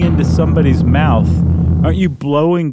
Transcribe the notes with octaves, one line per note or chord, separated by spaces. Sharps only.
F1 E2 G#2